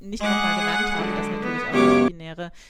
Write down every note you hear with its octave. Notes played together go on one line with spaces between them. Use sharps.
G#3 G#4 F#5 D6
D3 F#3
B3
C#2 F#2 B3 G4 C#5 D6